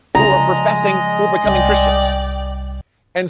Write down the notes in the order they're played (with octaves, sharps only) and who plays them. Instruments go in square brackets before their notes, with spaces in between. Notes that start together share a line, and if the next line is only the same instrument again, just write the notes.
[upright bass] C#3 F3 [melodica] G#3 D#5 [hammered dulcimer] A#5
[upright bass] C2 [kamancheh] D5 G5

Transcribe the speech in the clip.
who are professing who are becoming Christians. And